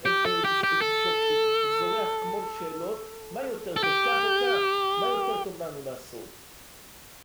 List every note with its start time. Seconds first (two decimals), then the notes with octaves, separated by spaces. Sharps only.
0.06 G4
0.26 A4
0.45 G4
0.63 G4
0.81 A4
3.76 A4
3.84 G4